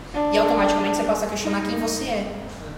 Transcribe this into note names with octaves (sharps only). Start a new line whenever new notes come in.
D4
D#4